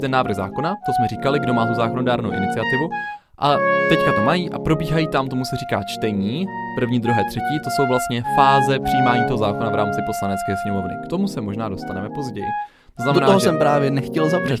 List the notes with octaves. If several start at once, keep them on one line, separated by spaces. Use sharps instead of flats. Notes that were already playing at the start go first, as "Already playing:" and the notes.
Already playing: C3 D#3 G#3
F5
G#5
F#5
C#3 F3 A#3 F5
F#5
A#5
G#5
C#3 F3 G#3 C#5
D#5
F5
A#2 F#3 A#3
A#5
G#5
F#5
F5
C#3 G#3 G#5
F#5
F5
C3 D#3 A#3
F#5
G#5
G#5
C3 F#3 A#3 F5
D#5
C#5